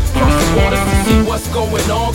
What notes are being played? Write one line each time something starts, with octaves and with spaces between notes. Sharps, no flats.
C3
D3
E3
G3
G3
G3
A3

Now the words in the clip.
cross the borders to see what's going on?